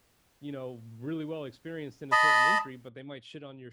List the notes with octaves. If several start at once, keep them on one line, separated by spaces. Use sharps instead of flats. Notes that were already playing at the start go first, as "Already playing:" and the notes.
D#5 A5 B5